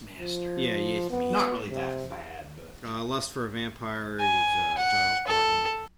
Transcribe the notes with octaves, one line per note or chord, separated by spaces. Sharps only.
F3
B3
C3
G#5
F#5
A4